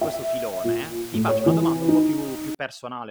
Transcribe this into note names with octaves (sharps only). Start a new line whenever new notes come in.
E5
A#2
A2
C#5
E3
D#4